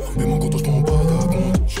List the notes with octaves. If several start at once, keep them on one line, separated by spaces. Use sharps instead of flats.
B2 D#3 G#3 C4
D3
D#3
E3
B2 F3 G3 C4
F3
F#3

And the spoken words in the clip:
Même en compte, je prends pas d'acompte.